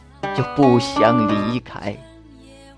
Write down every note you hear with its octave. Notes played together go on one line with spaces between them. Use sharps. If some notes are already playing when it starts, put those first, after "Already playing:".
G3
B3
C#4
D4
B2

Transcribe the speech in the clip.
就不想离开。